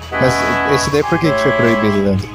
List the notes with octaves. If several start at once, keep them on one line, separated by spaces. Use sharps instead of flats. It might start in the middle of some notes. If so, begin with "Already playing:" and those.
A3 B3 C#4 E4 G4 D#5 F#5
C#6
G4 G#5 C6
A3 E4 C#5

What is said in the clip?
Mas esse daí por que que foi proibido, né?